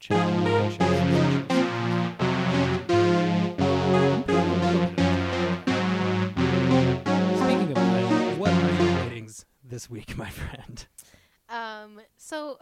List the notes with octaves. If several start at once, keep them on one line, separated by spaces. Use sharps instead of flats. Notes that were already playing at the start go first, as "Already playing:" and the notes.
G#2 F3 G#4
A#4
F#2 C#3 F3 G#4
D#4
A#2 F3 C4
F2 C3 F#3
C#4
G#2 F3 F4
F#2 C#3 F#3
G#4
F#2 F3 G#4
F4
F#2 F3 C#4
C4
G#2 F#3 C4
F2 C3 F#3
C4
G#2 F#3 C#4
C4
A#2 F#3 C#4
D#4
F#2 F3 F4
F4